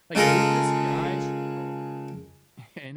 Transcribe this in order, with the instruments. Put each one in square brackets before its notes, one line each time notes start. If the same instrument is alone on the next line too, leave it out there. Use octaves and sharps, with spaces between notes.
[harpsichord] C#3 G#3 F4 A4 A#4